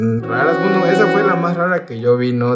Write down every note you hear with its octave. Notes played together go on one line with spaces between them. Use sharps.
E3 C4 C#4 F#4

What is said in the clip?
raras. Bueno, esa fue la más rara que yo vi, ¿no?